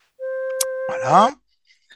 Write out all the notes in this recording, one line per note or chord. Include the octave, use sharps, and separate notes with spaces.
C5